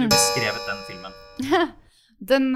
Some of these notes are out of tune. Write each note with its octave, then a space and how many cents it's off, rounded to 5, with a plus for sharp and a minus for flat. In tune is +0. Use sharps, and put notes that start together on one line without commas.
B4 -45 D5 -20 G#5 +0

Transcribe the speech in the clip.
du Mm. beskrevet den filmen? Den,